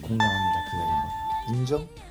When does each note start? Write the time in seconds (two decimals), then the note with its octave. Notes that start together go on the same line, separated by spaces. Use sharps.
0.20 A5